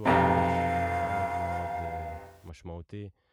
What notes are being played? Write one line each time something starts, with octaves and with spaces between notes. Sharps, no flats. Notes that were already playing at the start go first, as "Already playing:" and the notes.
B1 F2 C3 F5